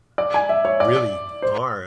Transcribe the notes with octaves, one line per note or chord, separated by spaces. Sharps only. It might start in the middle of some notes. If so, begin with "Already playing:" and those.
D5
G#5
E5
C#5
D5
C5